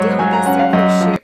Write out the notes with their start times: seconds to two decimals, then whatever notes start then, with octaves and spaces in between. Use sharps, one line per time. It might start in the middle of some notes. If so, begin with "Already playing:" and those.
Already playing: G#2 F#3 C5 C#5
0.19 F#3 G#5
0.33 A#5
0.46 C#4 F#5
0.59 F5
0.73 F#2 D#5
1.01 F3